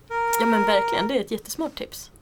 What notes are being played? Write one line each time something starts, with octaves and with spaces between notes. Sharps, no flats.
A#4